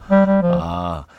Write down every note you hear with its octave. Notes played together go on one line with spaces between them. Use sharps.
G3
G3
F3